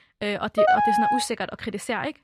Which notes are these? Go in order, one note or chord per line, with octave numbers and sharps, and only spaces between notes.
D#5
F#5
G#5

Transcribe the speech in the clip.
øh, og, det, og det er sådan usikkert at kritisere, ikke?